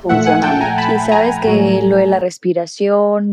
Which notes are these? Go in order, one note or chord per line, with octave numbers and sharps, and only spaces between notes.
A#2 F3 A3 E5 F#5
F#5 G#5
G5 A5
G#5 A#5
A5 B5
G#5 A#5
A2 F#3 A3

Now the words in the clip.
funciona mucho. Y sabes que lo de la respiración,